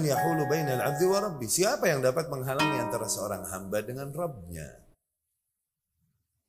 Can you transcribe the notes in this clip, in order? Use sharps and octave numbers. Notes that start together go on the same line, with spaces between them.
C#5 F#5 G#5 G#6 A#6
G3 D#4 D#5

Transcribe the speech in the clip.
yahulu bainal abdi wa rabbi. Siapa yang dapat menghalangi antara seorang hamba dengan Rabbnya?